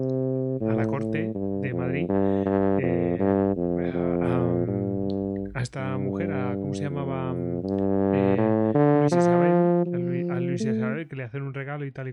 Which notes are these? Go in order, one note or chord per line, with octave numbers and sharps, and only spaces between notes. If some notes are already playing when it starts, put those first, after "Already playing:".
Already playing: C3
A2
A2
G2
F2
G2
G2
F2
G2
F2
F2
G2
G2
F2
G2
A2
D3
F3
F3
A3